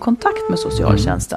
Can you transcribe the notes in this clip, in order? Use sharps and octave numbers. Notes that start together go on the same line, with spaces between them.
A4
C2 A2